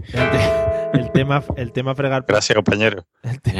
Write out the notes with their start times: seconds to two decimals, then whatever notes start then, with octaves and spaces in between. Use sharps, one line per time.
0.16 E3 G#3 A3 C#4 G4 E5